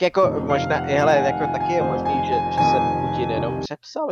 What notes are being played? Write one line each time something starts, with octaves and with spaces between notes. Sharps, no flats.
F1 F2 D#3
F5
F#5
F1 F2 D#3 F#5
G#5
F#5
G#5
G#5
F1 F2 D#3 C5
G#5
G#5
F1 F2 D#3 G#5
C2 C3 D#3